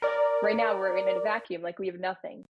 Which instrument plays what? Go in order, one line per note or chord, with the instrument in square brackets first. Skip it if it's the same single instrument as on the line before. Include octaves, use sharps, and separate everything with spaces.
[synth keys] A#4 D5